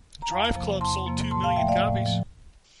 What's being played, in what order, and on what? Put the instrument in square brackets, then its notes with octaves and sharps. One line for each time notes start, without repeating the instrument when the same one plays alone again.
[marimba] A#5
E2 F5 A5
C3 F3 A#3
E2 A5 C6
C3 F3 A#3
A2 A5 C6
F5 A5
F3 A3 E5 G5
D5 F5
A2
F3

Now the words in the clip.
Drive Club sold 2 million copies.